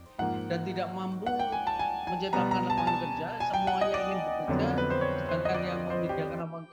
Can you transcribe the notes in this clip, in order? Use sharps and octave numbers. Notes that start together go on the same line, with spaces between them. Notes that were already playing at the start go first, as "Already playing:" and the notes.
G#2 F3 A#3 F#5
F#5
G5
G#5
A5
G#5
G#5
B2 G3 B3 A#5
A#5
A5
G#5
A5
G#5
G5
F#5
D#5
D5
F2 D3 F#3 B3
B4
C5
C#5
C5
D#5
D5
C5
G4